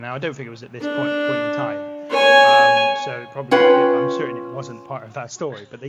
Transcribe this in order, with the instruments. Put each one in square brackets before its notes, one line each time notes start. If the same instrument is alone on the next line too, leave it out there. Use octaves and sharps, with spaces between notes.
[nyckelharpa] D4
C#5 G#5
[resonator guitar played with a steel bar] C#4 F4 B4 G5